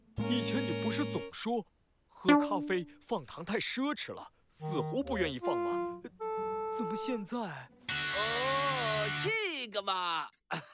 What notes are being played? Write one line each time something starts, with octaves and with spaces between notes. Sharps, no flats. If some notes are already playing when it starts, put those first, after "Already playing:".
A2 G#3 A#3 C#4 A#4
D4
D#3
D#2
F4
A4
D3 F#4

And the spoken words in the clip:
以前你不是总说喝咖啡放糖太奢侈了，死活不愿意放吗？怎么现在？哦，这个嘛，